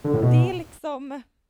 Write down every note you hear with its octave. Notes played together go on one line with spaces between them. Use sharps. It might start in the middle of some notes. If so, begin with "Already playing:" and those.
D3
A2
B2